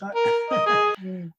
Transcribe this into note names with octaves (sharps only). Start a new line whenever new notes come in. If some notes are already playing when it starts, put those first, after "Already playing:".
A#4
D#5
G#4